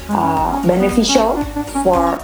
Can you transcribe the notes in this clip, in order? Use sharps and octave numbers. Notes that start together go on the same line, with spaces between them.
G#3
C#4
C#4
B3
C#4
D4
D4
C#4
C#4